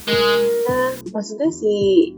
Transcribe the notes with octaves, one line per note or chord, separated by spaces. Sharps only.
G#3 A#4